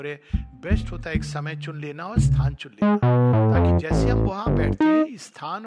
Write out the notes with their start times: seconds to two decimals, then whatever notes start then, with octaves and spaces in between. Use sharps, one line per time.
0.33 C4
0.70 D1 B3
1.15 D3
2.16 B1 C#3
2.82 G#3
3.02 B2
3.33 A2
3.54 F2
3.91 A1
4.46 G1
4.80 D#4